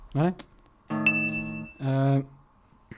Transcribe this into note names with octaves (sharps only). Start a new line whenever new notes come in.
A2 D#3
E7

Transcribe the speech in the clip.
Nei um,